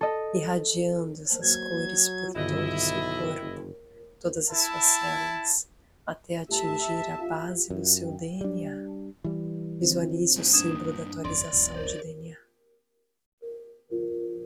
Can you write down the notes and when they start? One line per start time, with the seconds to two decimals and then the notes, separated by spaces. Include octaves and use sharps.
0.01 A4 D#5
1.42 F#3 G#6
2.35 B1 G2 D3 D#3 E4 D#5
3.41 F#1
4.50 E4 A5
6.51 E5 A5
7.70 F#2
8.41 G3 D4
9.24 E3 G3
10.36 G2 G#4
10.53 D4 D#6 G#6 E7
10.71 D#6
11.25 G1 F2 C#5 D5 C6
11.53 E1 B1
11.75 C5